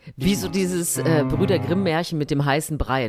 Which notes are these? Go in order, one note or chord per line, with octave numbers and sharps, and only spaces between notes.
C#3
C3
G#2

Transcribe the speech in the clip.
wie so dieses äh, Brüder Grimm-Märchen mit dem heißen Brei.